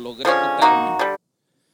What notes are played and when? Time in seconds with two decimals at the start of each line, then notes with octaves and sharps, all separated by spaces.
0.25 D3 F3 G#3 C#4
0.62 A#3 D#4 F#4
0.99 D3 G3